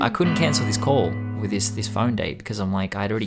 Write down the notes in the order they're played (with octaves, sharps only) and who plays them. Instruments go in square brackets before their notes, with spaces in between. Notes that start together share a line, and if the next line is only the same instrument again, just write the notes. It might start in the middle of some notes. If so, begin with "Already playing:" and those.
[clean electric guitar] G#2 B3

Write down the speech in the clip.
I couldn't cancel this call with this this phone date because I'm like I'd already